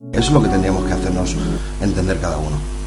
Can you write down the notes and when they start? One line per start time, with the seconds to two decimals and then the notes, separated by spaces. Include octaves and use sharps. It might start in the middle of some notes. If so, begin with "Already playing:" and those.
Already playing: B2 A3 C#4
0.16 F#4
0.45 D3 F#3 C#4 F#4
1.32 E3 G#3 C#4